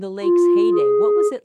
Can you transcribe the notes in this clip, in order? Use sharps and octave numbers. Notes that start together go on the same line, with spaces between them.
F4
G#4